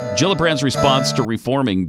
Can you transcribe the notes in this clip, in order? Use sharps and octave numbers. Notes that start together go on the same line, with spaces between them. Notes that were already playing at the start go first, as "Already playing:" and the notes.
Already playing: B2 A3 D4
D3 A3 E4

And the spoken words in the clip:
Gillibrand's response to reforming